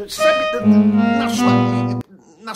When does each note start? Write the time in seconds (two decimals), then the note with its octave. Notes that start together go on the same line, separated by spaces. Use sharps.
0.19 D#5
0.60 G#2 G#3 A3
0.96 A#3
1.37 A#2 G3 B3